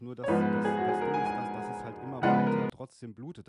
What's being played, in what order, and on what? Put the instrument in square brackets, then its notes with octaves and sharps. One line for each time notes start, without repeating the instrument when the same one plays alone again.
[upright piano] C#5
G#2 F3 G#3 B3 B4
B4
B4
G#4
F#4
G#4
A#4
G#5
G#5
C#3 F3 G#3 B3 F#5
B4
A#4